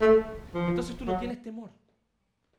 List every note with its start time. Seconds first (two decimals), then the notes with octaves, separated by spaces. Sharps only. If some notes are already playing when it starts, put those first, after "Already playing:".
0.01 A3
0.54 F3
1.07 F#3